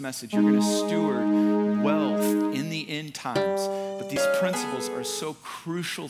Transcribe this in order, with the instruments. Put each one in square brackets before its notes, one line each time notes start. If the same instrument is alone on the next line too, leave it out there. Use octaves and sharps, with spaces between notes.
[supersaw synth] G#3 D#4
[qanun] G3
[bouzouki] C#4 D#4 [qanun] F5
[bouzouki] B3 G#4 A4